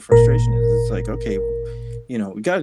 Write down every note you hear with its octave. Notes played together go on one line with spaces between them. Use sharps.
G#1 A#2 A#4